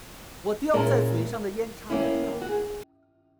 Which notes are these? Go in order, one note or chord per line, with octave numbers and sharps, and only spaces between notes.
A#2 G#3 C#4 E4 A#4
D#3 A#3 C#4 E4
F#4
G#4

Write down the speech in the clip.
我叼在嘴上的烟差点掉了。